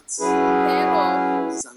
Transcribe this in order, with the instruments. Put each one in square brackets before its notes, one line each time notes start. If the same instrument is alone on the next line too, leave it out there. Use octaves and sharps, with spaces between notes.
[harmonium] F#3 C#4 E4 G#4 B4